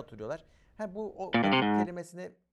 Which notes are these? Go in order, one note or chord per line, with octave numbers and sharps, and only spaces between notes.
A#2
G2
C3
G#2